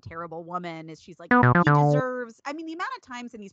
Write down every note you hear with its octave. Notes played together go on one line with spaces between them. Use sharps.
B3
B2
F3
D3